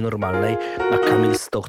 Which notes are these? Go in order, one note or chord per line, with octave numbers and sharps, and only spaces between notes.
A#4
F4 G#4
F#4 A#4
D#4 F#4